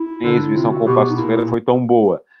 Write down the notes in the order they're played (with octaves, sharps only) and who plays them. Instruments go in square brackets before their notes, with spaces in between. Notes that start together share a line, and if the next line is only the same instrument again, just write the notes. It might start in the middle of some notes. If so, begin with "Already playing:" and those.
Already playing: [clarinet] E4
[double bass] D3
[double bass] C3 [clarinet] F4
[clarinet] F#4
[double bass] B2 [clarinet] G4
[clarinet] D#4
[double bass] A#2 [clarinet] E4